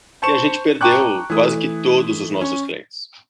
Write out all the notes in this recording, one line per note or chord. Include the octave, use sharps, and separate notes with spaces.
C5 A5 C#6 C#7 E7
G5 A5 A#5 C#6 D6 F#6
E3 A3 D#6
C#4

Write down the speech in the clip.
e a gente perdeu quase que todos os nossos clientes.